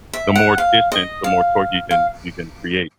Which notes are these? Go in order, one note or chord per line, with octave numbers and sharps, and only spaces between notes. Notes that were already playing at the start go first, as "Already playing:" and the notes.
E5
F#5
F5
D#5
F5
F5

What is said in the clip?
the more distance, the more torque you can you can create.